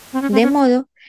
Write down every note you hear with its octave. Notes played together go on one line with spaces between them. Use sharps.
C4
C#4
C4
C#4